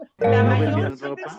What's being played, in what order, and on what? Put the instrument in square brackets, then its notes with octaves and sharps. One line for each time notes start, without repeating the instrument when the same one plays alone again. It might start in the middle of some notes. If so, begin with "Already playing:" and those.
[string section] G#2 [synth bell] A#4 F5